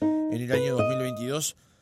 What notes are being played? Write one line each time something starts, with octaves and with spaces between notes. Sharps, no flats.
D#4
B4
D#5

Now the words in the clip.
en el año 2022,